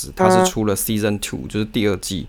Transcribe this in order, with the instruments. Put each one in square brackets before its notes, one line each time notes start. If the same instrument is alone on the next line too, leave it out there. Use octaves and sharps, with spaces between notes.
[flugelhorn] F#3